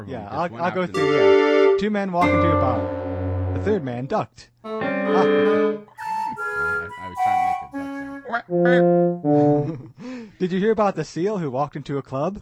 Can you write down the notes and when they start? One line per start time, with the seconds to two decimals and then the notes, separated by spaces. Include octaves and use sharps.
0.94 D4 G4 A4 F5
2.21 F#2 D4 C5
4.64 A3
4.81 G3 C4 C#4
5.04 D3 G#4
5.44 G#3
6.00 A5 A#5
6.37 G#4 B4 F6
6.90 B5
7.16 F#5 G5 B5 C#6
7.71 C#4
8.50 F3
9.24 D3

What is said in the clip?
of them. Yeah, I'll, I'll go through. Yeah, two men walk into a bar. The third man ducked. I, I, I was trying to make a duck sound. Did you hear about the seal who walked into a club?